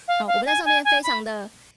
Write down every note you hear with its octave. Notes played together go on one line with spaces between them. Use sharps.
F5
F5
G#5
G#5
G#5
B5